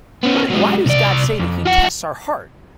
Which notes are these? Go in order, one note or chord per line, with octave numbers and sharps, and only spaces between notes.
B3 C#4
F#3 G#3
C2 D5
F2
F4 F#5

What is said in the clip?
what, why does God say that He tests our heart?